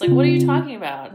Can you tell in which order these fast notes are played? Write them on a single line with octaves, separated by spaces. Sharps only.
F4 C#3 C4